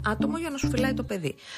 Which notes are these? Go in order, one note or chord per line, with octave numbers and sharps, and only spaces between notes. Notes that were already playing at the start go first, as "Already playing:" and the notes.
Already playing: D2 C3
A3 D4
D2 C3 D4
A3 D4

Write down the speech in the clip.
άτομο για να σου φυλάει το παιδί.